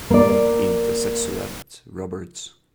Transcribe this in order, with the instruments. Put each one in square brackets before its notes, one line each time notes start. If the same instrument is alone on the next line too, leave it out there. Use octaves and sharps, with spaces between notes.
[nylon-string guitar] A#3 D5